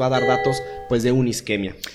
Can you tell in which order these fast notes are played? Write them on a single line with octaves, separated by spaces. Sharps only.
G#4 B4 G5